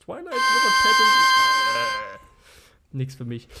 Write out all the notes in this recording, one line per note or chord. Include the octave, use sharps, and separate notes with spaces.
C6 G6